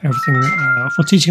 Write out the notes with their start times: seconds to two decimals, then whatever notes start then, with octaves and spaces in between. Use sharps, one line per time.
0.11 E6
0.23 A#6
0.35 E6
0.46 C7
0.58 F6